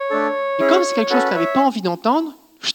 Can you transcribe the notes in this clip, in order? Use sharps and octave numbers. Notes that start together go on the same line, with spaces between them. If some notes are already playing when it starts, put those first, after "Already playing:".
Already playing: C#5
A3 D4 A4
C#4 E4 G#4
C#4 F#4 A4 B4
C#5 E5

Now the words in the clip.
Et comme c'est quelque chose que tu n'avais pas envie d'entendre,